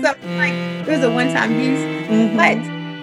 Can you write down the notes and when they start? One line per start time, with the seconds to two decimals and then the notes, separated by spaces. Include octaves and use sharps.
0.25 F3
0.87 E3
1.48 D#3
2.09 E3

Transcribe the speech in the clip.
So, like, it was a one time use. Mm-hmm. But